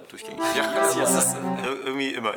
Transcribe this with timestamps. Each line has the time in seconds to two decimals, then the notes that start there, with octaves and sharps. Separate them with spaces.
0.20 A3
0.38 E4 G4
0.54 A3
0.72 E4 G4
0.89 C3
1.06 F#3 C4
1.23 C3
1.40 F#3 C4